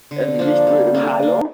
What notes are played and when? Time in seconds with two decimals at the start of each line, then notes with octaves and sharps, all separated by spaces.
0.11 D3
0.39 F3 A#3 D4
0.67 G3
0.95 A#3 D4
1.23 A#3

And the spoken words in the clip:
Ähm, nicht will, Hallo?